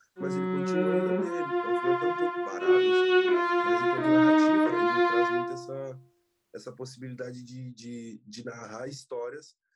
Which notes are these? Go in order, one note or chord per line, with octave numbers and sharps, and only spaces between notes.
F#3
F4
F#4
F4
D#4
F4